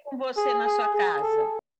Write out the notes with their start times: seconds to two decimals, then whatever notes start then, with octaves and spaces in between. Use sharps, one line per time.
0.37 G#4
0.65 G#4
0.94 G#4
1.22 A4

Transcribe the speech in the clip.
com você na sua casa?